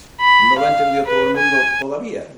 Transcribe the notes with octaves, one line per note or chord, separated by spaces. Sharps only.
B5
F5
B4
G#5